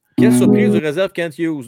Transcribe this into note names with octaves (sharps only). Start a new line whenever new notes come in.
B2
G#3 B3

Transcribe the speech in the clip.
Quelle surprise du réserve Kent Hughes.